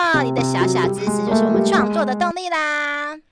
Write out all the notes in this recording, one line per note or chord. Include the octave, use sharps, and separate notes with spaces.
C3
C3
F#3
G3
G#3
A#3
A3
G3
G#3